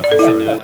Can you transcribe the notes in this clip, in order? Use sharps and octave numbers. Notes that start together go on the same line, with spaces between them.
D5
A4
E4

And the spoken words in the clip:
I for win sure. that That,